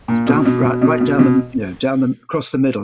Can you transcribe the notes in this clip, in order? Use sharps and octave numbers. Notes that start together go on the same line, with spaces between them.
A#2
B2
B2
B2
B2
B2
B2